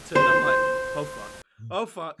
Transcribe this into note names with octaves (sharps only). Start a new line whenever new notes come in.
C5